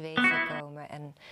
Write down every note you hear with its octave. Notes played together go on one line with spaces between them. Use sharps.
B3
F#4
E4